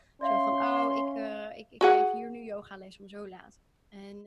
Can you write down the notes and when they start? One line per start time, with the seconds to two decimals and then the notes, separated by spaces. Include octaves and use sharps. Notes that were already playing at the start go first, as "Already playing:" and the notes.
0.21 C#4 D5 E5 F5 C6
1.81 F#4 G#4 F#5